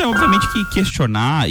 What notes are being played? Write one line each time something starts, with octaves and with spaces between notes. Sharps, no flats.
C#6 E6 F6 G6